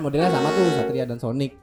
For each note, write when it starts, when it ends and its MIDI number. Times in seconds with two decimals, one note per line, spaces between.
0.21 0.92 57
0.21 0.92 61
0.21 0.92 66
0.21 1.02 70